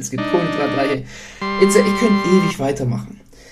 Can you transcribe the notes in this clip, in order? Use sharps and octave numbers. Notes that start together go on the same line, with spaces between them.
D4 D#4
G3 C6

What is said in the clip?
Es gibt kohlenhydratreiche. Ich könnte ewig weitermachen.